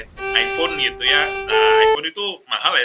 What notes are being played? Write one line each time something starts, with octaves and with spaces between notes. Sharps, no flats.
G4
G4
A4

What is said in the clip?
iPhone gitu ya, uh, iPhone itu mahal ya.